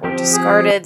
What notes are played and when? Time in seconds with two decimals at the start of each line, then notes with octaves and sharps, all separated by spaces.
0.04 F3 C4 G4
0.33 G#4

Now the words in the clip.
were discarded